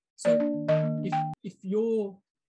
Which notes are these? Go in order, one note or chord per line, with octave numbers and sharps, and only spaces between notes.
A#3 D5
D4
D#3
D#3 D#5
A#3
D4
D#3 G5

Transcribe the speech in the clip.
So, if if you're